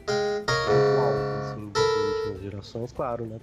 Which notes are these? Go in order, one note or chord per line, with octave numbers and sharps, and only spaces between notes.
G#3 F5 G5
A#4 C#5 D#5 F5 A#5
G#2 C#3
A4 A#4 B5